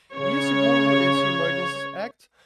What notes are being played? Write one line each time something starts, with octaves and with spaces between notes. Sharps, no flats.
C#3 C#5